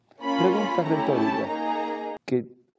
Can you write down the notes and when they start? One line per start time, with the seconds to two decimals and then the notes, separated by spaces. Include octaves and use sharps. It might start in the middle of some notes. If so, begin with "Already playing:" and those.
0.22 A#3 C#4 F4 B5
0.53 B5
0.84 A3 C#4 E4 G4 A#5
1.15 A5
1.47 A#3 D#4 G#4 A#5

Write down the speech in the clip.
Preguntas retóricas que